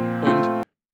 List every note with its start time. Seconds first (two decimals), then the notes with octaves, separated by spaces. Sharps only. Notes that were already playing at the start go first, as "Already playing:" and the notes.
Already playing: A#2 F3 C4
0.26 A3 C4 F4